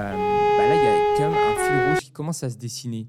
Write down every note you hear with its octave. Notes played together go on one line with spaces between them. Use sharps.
G#4
G#4
F#4